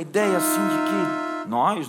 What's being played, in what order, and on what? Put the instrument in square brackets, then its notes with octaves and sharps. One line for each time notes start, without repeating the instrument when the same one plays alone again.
[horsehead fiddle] D#4 [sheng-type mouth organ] F4 E5